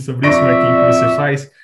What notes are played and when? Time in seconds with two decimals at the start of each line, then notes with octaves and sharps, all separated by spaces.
0.23 F2 D5 E5 C#6 A#6 D7